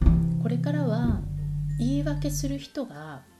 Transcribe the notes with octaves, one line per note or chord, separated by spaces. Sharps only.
C3 E3
F#1 D3